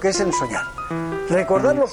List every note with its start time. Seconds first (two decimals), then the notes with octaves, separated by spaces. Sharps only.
0.14 F4
0.33 B5
0.56 F6
0.78 D#6
0.90 E3
1.12 G4
1.38 E5
1.55 C3